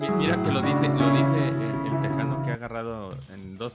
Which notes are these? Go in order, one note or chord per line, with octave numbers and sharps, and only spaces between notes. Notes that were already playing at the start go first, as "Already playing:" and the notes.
Already playing: E4 G#4
F#3
A2
A2
C#3 D4 F#4
C#3
D4
C#3 C#4 E4
E3
E3
C#3
C#3
E3
C#3
C#3